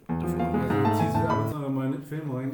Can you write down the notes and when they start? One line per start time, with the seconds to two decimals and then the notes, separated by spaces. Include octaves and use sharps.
0.09 E2
0.24 F3
0.39 E2 F5
0.54 G#3
0.70 G#2
0.85 A3 A5
0.99 E2 G#5
1.14 A2 A5
1.30 A2 B5